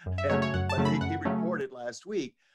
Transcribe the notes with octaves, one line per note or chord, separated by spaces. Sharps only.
F#2
E5
C#3 F#3 A3 C#4 C#5
C#5
F#2 F#5
A5
C#3 F#3 A3 C#4
B5
F#2 F#5
C#3 F#3 A3 C#4